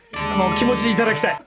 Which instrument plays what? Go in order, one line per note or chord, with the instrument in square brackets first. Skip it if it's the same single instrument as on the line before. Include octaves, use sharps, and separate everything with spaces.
[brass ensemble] D#2 G#3 [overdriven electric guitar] A4 D5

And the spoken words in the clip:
あの、気持ちいただきたい。